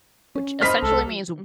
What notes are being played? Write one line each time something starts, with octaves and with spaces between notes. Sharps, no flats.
C#4
C5 D#5 B5 F6 B6
C2 A4